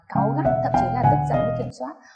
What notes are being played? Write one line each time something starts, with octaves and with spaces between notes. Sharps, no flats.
C#3 F5 G5
E1 E5 F#5
E1 F5 G5
D2 F#5 G#5
E1 D#5 F5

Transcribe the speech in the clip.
cáu gắt thậm chí là tức giận với kiểm soát